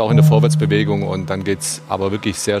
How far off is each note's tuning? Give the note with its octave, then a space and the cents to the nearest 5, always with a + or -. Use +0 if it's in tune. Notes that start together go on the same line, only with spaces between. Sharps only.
D#3 -25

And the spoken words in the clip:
auch in der Vorwärtsbewegung und dann geht es aber wirklich sehr